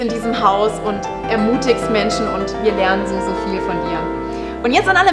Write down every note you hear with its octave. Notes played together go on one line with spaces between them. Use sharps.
E3 D5
C4 F5
E3 E5
G3 F5
E3
C4
G5
E3
A5
G3
E3 G5
C4 E5
E3 G5
G3 E5
E3 E5
C4 F5
E3 E5
G3 E5
C3 D5
A#3
E4 C5
A#4
G3 C5
C3 C5
C5
A#3 A#4
E4
G3 A4
C3 A#4
A#3
C5
E4
G3 A#4
C3
A#3
E4
G3
A#2
D4